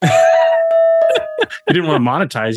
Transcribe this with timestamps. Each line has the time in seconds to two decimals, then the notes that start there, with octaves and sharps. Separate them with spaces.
0.02 F#5
0.10 E5
0.71 E5
1.02 D#5